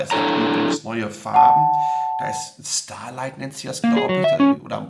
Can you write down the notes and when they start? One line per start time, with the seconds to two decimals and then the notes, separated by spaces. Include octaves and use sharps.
0.11 D4 E4 A4 C#5 A#5
1.34 F#5 A5
3.84 A#3
3.97 G#4
4.09 F#3
4.24 E5
4.40 C#4